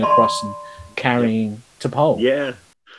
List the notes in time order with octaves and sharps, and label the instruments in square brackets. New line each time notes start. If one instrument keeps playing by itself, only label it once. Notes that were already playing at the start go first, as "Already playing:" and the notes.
[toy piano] D5 A5 B5 C6